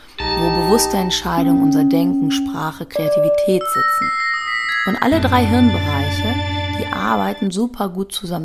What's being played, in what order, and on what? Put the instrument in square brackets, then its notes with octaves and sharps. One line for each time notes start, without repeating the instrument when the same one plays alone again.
[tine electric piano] A#1 [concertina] D#4 [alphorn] G4 [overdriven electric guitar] A5
[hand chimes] C#4
D5
[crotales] E6
A#6
C7
A#6
D#6
B6
G#6
[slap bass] F#2 A2 [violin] D4 A6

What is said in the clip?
wo bewusste Entscheidungen, unser Denken, Sprache, Kreativität sitzen. Und alle drei Hirnbereiche, die arbeiten super gut zusammen.